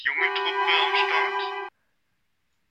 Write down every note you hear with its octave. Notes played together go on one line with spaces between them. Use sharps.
F#4 G4 G#5 B5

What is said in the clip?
junge Truppe am Start.